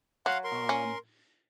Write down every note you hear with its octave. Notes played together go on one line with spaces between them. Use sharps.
F#3 F5 F#5 C6
A#4 C6
C#4